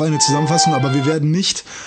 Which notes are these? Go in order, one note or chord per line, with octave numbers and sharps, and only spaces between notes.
A#3 E4 G4 A5
G5
E4 G4 F5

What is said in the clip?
eine Zusammenfassung, aber wir werden nicht